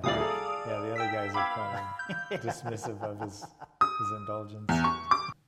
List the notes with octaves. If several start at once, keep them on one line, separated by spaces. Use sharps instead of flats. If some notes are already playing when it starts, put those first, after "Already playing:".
D#1 D2 E4 D5 F5 D#6
G#4 A4 A#5
G5 E6 B6
F5 B5 D6 E6 G#6
G6
D#6
E2
C#6
D6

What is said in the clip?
a break. Yeah, the other guys are kind of yeah. dismissive of his, his indulgence.